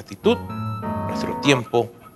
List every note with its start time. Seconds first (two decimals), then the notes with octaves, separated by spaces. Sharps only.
0.23 F#2 A#4
0.49 A2 E6
0.82 E2 G2 F#3 A3 D#5
1.10 A3 B3 C#4
1.43 D4 E4 C#6